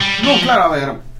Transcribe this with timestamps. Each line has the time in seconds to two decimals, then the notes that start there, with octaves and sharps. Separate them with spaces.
0.01 G3
0.24 F3